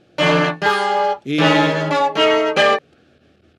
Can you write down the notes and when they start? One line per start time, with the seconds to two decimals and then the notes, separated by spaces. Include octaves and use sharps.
0.18 E2 D3 D4
0.62 G3 G#4
1.38 D#3 G#3 C#4
1.91 C#4
2.15 A3 D#4
2.56 A3 G4 D5